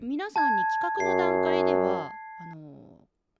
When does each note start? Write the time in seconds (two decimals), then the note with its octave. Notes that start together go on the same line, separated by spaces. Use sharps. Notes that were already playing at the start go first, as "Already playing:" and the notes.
0.36 A5 G#6
1.00 F#2 C7